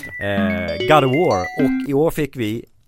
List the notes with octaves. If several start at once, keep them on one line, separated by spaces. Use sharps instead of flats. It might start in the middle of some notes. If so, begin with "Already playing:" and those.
B6
A#6
G#3
C#7
D5
F#4
F7
C7
F#5
B6
C4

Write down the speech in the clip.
Det. eh, God of War och i år fick vi